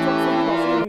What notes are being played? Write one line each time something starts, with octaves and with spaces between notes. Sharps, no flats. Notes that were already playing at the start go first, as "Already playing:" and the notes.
Already playing: E3 A3 C#4 G4
F4 A#4 D5